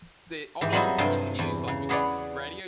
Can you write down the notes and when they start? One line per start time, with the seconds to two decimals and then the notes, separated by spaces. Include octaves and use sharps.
0.61 G#2 E3 G4
0.72 F#3 G3 C4 F4 D#5 G#5
0.98 G2 C3 A4 F5 G5 G#5
1.39 E2
1.68 C#3
1.89 F#4 G#4 B4 C#5 D5